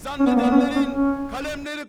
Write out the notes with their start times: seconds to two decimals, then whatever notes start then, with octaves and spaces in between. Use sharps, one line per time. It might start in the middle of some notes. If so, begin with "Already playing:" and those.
0.20 C#4
0.26 B3
0.36 A#3
0.43 B3
0.51 C#4
0.76 C#4
0.92 C#4